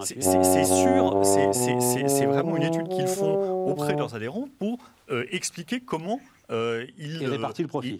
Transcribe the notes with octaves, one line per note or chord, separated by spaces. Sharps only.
F#2
F#2
G2
B2
C#3
E3
F#3
G3
F#3
D3